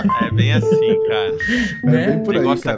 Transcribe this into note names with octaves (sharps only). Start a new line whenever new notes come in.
C6
A2
A4
A#6
B3
A3
F4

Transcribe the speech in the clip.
É bem assim, cara. É né? bem por o aí, negócio cara.